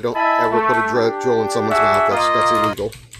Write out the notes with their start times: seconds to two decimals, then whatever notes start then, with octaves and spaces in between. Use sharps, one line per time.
0.14 E4 D#5 E5 G#5 A5 B5
0.51 A3
0.94 D4 G4
1.70 D4 F#4 G#4 E5
2.10 A#3 F4 D#5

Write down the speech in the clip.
don't ever put a dr- drill in someone's mouth. That's that's illegal.